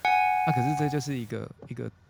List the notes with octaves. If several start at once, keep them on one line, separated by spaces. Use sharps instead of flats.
F#5 G#5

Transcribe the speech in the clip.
那可是这就是一个一个